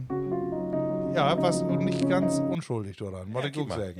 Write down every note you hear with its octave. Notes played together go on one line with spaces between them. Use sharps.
C#3 F#4
F#3
F4
C#3
D#4
F#3
C#3 D#4
F#3
C#3
F#3
C#3 D#4
F3
C#3
F3
C#3 C#4
F3
D#4
C#3